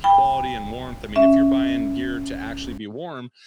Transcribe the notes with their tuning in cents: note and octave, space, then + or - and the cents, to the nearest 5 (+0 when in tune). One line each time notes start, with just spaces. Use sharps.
G5 +25 B5 +0
C#4 +0 E5 +0